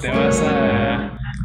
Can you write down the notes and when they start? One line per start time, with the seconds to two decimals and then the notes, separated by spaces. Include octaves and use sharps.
0.12 F2 B2 F#3 G3 A3 A#3 C#4
0.61 G2 G#3